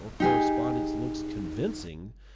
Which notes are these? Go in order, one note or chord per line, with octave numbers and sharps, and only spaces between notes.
D#4 G4 G#4